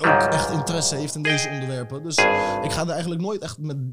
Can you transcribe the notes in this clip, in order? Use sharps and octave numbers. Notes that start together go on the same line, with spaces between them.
C#2 G#2 D#3 F#3 G3
G#4 D#5 G5
G#1 G2 G#4 G#5